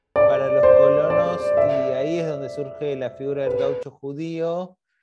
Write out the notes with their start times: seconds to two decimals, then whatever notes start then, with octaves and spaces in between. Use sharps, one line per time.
0.16 D5
0.63 C5
1.10 D5
1.57 E5
3.47 B4